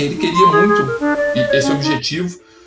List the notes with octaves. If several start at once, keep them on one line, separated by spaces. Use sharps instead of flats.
D#4
C6
G#4
G#4
A#4
D4
D5
D5
C#5
C#4
D#4